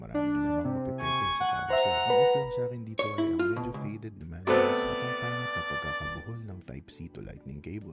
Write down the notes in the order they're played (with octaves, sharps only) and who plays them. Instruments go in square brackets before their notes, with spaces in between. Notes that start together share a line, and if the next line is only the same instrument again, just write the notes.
[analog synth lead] D4
C3
[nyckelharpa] G#5 C#6
[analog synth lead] F#5
[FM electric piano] C5 E5 [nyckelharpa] A#5
[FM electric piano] B4
[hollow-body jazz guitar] C#5
E4
F4
B2
C#2
[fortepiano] C3 A3 B3 [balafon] F#4 C5 [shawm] D5